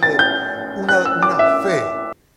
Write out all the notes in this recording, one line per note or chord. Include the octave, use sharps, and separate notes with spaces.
A6
G6
F#6
E6
D6
E5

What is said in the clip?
de una, una fe,